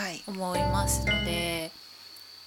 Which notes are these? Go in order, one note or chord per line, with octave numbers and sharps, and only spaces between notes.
C2 A2 D4
G#3 C7 F#7